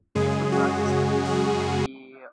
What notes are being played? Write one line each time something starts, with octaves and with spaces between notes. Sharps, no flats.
F#2 C#3 G#3 G#4
F#4
G#4